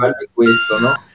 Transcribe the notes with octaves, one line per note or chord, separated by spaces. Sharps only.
F6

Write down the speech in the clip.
bello è questo, no?